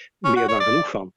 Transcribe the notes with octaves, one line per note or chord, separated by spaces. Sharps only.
C#4
F#4
C#5
D5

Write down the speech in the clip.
meer dan genoeg van.